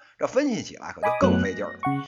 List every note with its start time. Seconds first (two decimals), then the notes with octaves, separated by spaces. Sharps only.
1.03 D#5 G#5 B5 D6 D#6
1.22 F#2 F#3 A3 B3 F#6
1.45 A#6
1.83 C#3 F#5 C#6